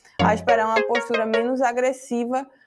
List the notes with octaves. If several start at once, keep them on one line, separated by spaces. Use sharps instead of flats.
F#2 F3 G#3 C#5 F5
A#4 C#5
G#4 C5
A#4 C#5
C5 D#5
A#4 C#5